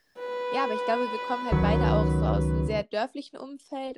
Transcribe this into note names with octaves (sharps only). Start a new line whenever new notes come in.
B4
C#2 D#3 F#3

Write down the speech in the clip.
ja, aber ich glaube, wir kommen halt beide auch so aus einem sehr dörflichen Umfeld